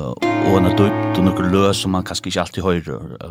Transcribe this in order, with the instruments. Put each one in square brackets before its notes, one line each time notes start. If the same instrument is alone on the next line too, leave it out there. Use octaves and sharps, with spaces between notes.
[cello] A2 [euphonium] C#4 [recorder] D#4 [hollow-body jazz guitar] F4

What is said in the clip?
och en djup och några lös som man kanske inte alltid hör